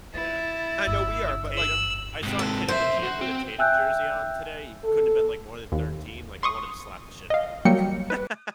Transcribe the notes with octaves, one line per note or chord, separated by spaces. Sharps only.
E4 F4 A6
G1 G2 E6
E6 F#7
G#2 C3
A4
F#2 C5 E5
F#4
C4
E5 G5 G#5 E6 F#6 G6
A4
D#2
C6 C#6 D#6
D#5 F5
F#3 G3 A#3 G5 C#7
B4